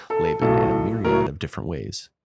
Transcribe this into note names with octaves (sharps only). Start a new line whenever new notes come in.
A4
B1 A2 F#3 A4
A2 F#3 A#4